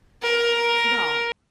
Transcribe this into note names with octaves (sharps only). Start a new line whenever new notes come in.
A#4